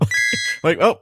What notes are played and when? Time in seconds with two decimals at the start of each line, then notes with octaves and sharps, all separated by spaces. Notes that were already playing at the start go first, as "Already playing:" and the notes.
0.11 B6
0.14 G#6
0.17 C7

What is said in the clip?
like, oh